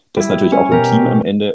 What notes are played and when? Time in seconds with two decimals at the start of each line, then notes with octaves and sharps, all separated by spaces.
0.17 G3 E4
0.52 C#4
0.72 B2 G4 A#4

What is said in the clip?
Das natürlich auch im Team am Ende.